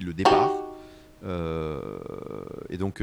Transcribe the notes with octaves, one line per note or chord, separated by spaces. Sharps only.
D#4 F#4 G4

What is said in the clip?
le départ. Euh, et donc,